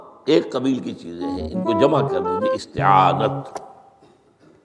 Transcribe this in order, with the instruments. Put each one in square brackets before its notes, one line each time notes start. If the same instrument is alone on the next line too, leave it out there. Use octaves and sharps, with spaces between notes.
[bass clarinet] C#4
D#2
F#3
E4
C#3
G4
A4
C5
[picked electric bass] C#3